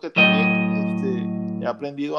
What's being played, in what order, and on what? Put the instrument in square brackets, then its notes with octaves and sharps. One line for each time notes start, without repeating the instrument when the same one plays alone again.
[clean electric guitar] A2 F#3 D#5 G5